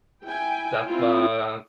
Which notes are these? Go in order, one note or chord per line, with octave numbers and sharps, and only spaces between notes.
E4 G5 G#5
C4 E4 F4